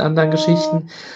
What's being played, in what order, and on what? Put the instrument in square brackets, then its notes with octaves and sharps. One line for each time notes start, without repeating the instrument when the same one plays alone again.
[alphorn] D#4